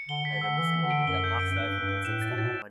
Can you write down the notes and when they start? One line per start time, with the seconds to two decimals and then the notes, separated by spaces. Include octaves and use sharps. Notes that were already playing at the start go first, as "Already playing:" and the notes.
Already playing: C#7
0.08 D3 G7
0.25 D3 B6
0.41 D3 E6
0.58 E3 E6
0.74 B6
0.83 D3
0.90 D7
1.07 F#2 G7
1.24 G6
1.40 D7
1.50 F#2
1.56 G2 F#6
1.73 D7
1.80 G2
1.89 F#6
2.05 A2 E7
2.22 A6
2.30 B2
2.37 A2 A6
2.44 B2